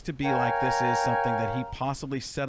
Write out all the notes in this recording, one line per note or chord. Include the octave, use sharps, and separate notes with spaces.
A#4 C#5 F5 G5 G#5 A#5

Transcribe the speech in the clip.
to be like this is something that he possibly set